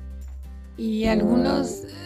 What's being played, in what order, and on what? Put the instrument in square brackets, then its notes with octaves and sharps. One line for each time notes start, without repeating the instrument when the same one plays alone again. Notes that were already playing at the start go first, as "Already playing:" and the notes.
[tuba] F2 [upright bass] A3 C4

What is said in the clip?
y algunos